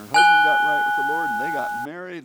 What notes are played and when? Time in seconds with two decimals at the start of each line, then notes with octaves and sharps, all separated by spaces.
0.14 G#5 F#6 G7